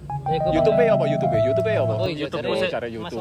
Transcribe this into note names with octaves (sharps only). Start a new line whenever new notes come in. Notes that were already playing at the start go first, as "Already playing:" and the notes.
Already playing: D3
C#3 G#5
G5
E3
D#5
B3 E5
G3 E5
C#3
E3
F5
A2 E5
F3
A2